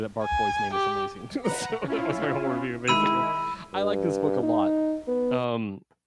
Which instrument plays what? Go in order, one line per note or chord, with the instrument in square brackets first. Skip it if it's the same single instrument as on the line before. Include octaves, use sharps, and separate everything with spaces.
[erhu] G#5
G4
[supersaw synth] B4 F#5 A#5
C#4 E4 F4
[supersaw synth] D#3 G#3 E4 [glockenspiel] B5 E6 D#7
[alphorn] G2
D#4
B3